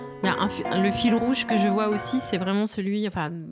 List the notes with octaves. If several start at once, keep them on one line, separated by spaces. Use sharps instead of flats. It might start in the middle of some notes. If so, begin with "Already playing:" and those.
Already playing: C#3 B3
F#2 B3 B4
A#3 F4 F5
A#3
A#3 F4 F5
A#2 F#4 F#5